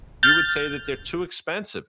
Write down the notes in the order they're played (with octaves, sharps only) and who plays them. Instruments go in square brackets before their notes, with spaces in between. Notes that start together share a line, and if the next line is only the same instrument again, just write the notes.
[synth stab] F6 G6 A6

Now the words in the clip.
you would say that they're too expensive.